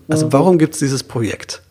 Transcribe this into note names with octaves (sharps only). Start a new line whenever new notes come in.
D#3
C#3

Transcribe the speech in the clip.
Also warum gibt es dieses Projekt?